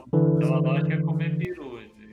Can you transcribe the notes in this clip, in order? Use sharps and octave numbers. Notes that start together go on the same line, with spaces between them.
D3 E3